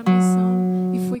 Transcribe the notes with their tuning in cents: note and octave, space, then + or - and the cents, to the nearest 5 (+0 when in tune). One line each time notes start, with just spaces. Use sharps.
F#3 -15